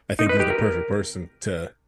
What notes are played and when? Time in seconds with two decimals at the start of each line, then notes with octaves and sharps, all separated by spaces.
0.19 D#4
0.29 B4
0.40 G4
0.50 A#4